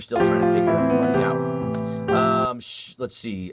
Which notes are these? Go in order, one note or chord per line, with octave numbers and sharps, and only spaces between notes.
F4
A2 F3 G4
F4
A2 E3 E4
C4
B3
B3
C3 E3 G4
A2 E3
A2 F3 G4